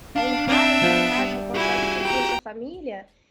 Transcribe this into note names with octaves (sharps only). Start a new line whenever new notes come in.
D4 F5 A5
C4 D4 E5
F3 B3
G3
E4 F#4 G4 G#5
G5 A#5